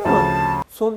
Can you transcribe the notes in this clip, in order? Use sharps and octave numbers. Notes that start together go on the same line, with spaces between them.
D2 C#3 F3 A5